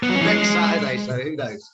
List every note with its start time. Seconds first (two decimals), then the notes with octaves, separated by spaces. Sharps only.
0.03 B3
0.09 F#3
0.15 C#4
0.21 E3
0.27 G#3